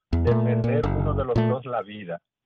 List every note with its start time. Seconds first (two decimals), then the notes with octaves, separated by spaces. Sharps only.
0.13 E2
0.27 A#2 A3
0.64 A#2
0.83 F#1
1.36 A#2 A3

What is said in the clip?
de perder uno de los dos la vida.